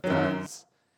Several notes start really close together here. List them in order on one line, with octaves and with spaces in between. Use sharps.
F#3 D#3 F#2